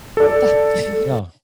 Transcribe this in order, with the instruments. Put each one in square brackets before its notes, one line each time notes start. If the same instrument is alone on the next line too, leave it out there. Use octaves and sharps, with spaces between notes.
[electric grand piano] A4 D5